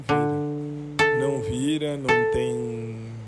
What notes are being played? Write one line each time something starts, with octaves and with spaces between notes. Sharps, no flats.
D3
A4
A4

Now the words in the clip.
vira. Não vira, não tem